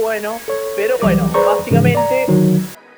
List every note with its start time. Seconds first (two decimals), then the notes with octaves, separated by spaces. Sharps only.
0.48 A4 C#5
1.02 C2 E3 F#3 G3 D6
1.34 G#4 B4 C5 D5 A#5 C#6
1.71 G#2 C#3 E3 F3 G#3
1.95 D5 A#5
2.28 D3 D#3 F#3